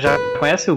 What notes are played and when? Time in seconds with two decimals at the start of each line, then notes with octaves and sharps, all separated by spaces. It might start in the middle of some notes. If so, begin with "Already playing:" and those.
0.07 B4